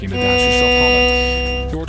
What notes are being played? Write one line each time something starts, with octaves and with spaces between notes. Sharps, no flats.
B3 F7